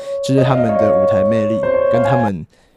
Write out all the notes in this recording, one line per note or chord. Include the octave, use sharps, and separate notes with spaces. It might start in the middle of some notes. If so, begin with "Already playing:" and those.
Already playing: C#5
D#5
F5
D#5
C#5
C#5
C5
C#5
F5
G#5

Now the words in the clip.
就是他们的舞台魅力跟他们